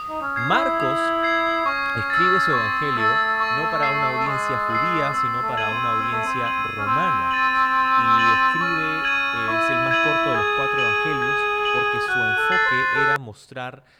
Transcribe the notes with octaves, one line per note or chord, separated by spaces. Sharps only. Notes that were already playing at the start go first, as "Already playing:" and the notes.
Already playing: D#6
D#4
C#4
G#6 C7
E4
E4 D#6
G#6 C7
C#4 C#6
E6 A6
C4 C#6
A3 E6 A6
C#6
E6 C7
G#3 C#6
E6 C7
C4 E6
A3
G#6 D#7 F#7
C4
C4 E6
A3
C4
G#6 D#7 F#7
C#4
C4 E6
A6 D#7 F#7
E6
A6 D#7 F#7
C4
C#4 C#6
G#6 D#7 F#7
E4 C#6
G#6 D#7 F#7
G#4 G#6
D#7 F#7
G#6
D#7 F#7
F#4 F#6
A4
A6 C7 F#7
C5
A4 F#6